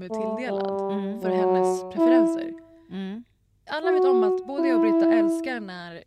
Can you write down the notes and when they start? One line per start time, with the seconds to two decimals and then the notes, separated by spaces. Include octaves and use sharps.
0.10 A3
0.47 G3
1.23 F#3
1.97 E4
3.84 F#4
4.59 E4